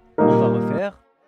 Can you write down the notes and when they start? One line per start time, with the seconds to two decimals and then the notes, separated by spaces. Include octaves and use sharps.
0.18 A#2 G3 A#3 D#4 A#4